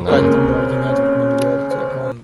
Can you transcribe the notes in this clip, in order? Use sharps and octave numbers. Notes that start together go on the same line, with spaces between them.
D#2 C#3 G#3 C4 A#4
C5
C#5
C5